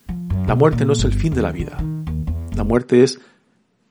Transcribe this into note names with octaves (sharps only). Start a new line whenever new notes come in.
F3
F#2
B2
A#2
G1
D#2
D3
D#3
D#2
E2
F#1